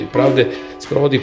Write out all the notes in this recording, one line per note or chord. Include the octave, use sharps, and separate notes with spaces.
D4 F#4 C5 D#5